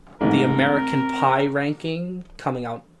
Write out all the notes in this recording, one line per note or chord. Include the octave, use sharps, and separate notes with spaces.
A1 G#2 C4 A#4